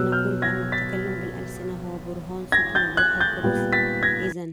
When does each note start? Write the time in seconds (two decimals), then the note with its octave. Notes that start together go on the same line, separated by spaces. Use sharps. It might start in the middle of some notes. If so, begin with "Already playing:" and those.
Already playing: B2 F#3 B3 E6 F#6
0.12 F6 G6
0.42 G#6 A#6
0.72 A6 B6
2.52 G#6 A#6
2.75 G6 A6
2.97 F#6 G#6
3.20 G6 A6
3.43 A#2 G3 B3
3.73 A6 B6
4.03 G#6 A#6